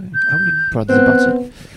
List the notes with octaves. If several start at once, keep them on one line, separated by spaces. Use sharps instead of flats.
G6
B3 C4 F#6